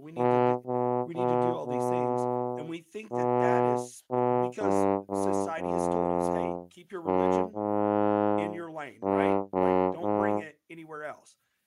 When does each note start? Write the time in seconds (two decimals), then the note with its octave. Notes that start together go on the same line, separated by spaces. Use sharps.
0.18 B2
0.67 B2
1.17 B2
1.65 B2
3.13 B2
4.12 B2
4.61 G2
5.10 G2
5.60 F2
7.07 F#2
7.56 G#2
9.04 G2
9.54 F#2
10.02 G#2